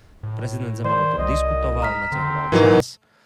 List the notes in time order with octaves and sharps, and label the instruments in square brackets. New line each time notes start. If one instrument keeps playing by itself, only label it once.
[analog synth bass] A2
[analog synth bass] D#3 [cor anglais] C5 [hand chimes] D5
[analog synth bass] C2 [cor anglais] D#5
[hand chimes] A#5 F6 B6
[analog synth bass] D3 [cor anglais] C4
[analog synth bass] G#2 [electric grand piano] E3 F#3 D#4 [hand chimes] A#4